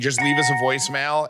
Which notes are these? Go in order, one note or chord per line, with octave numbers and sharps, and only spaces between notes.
F#5 A#5